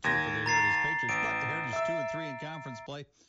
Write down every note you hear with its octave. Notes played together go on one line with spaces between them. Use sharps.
D#2 G#6 A#6
A#5 A6 C7
A1 D7
E5 E6